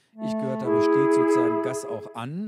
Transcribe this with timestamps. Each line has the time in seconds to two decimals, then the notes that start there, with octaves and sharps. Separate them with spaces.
0.15 A3
0.65 E4 G#4